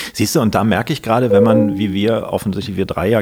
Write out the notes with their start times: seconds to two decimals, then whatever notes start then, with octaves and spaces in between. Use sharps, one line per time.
1.30 B4
1.36 D5
1.42 A#4
1.48 C5
1.54 D4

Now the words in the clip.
Siehst du, und da merke ich gerade, wenn man, wie wir, offensichtlich wir drei ja